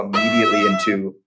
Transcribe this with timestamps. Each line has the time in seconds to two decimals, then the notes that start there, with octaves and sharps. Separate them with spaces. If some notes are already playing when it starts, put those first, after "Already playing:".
0.14 E5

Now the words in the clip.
immediately into